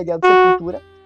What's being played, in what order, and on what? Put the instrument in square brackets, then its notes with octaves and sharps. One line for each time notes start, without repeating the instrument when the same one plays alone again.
[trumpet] F#4